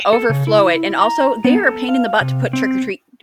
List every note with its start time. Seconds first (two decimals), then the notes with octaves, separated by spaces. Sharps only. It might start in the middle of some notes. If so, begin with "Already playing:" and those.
0.13 A4
0.29 C#3
0.47 E4
1.01 A#5
1.45 B3
1.59 A4
1.89 F5
2.21 C3
2.53 C4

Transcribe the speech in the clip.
to overflow it, and also they are a pain in the butt to put trick or treat